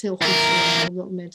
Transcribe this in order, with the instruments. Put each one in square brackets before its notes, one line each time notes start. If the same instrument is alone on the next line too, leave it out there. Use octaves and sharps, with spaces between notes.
[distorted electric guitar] E2 A#4